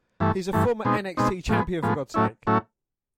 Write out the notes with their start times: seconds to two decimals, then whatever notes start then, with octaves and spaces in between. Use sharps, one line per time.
0.20 G2 E3 A3
0.53 G2 E3 A3
0.85 B2 G#3 C4 D#4
1.17 B2 G#3 C4 D#4
1.49 A2 F3 G#3 B3
1.83 A2 F3 G#3 B3
2.14 A2 F#3 A3 C#4 E4
2.47 A2 F#3 A3 C#4 E4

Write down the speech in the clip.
He's a former NXT champion, for God's sake.